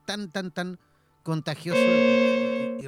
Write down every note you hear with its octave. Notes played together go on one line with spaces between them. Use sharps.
A#3 C5 C#5